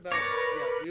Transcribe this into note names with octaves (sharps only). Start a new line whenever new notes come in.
A#4 B4 C#5 D5 B5 D6 A#6 C#7